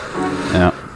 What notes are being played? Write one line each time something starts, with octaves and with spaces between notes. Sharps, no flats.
F#2 D3 F#3 F#4